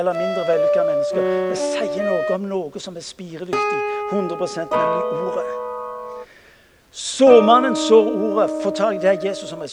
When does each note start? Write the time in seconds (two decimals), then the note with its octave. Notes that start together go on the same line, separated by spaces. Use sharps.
0.13 E5
0.55 D5
1.12 F#3
1.60 D4
1.98 D#5
3.53 G#4
4.71 A3 B4 D#5
7.27 D#4 D5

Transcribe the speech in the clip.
eller mindre vellykka mennesker. Det sier noe om noe som er spiredyktig, 100% nemlig ordet. Såmannen sår ordet. Få tak det er Jesus som er